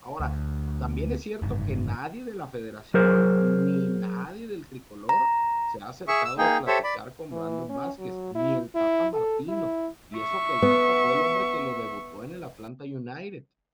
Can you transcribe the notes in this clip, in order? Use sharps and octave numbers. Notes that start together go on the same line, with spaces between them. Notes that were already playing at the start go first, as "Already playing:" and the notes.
D2
F#1 G#2
F#3 G#4 A#4 C5
A#5
G#4 E5 C#6
E6
A#3 D#4 G#4 G5
G4 A4 C5 C#5 E5
D5 B5
E3
C#4
F#3
E4
E4
A4
E4
E5 C#6
B3